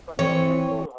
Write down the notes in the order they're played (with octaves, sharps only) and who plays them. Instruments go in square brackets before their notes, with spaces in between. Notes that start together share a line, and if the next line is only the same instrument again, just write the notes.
[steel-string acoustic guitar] E3 [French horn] C4 [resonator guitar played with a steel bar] C#5